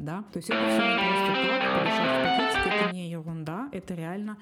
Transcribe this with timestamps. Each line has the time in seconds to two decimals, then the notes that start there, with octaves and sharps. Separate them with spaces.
0.51 A2
0.79 A#3
0.98 G3
1.34 C4
1.61 C2
1.86 A3
2.03 C3
2.25 F#5
2.39 A4
2.55 G4
2.71 G#3